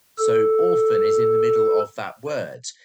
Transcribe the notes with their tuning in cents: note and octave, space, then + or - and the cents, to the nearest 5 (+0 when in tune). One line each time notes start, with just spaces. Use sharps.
A4 +0